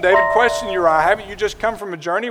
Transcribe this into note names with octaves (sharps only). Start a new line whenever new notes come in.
D5 E5 A#5 C6 A#6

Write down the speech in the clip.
David questioned Uriah, Haven't you just come from a journey?